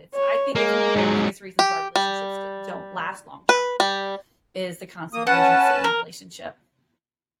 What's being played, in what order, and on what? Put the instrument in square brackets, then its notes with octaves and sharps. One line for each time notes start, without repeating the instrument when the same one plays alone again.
[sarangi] C#5
[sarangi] G#3 [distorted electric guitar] A#3
[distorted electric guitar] G#2 F#3
[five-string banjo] G4
G3
B4
G3
[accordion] A#3 D#6
[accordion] C#4 B4 A5 [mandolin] F#5
[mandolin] A#4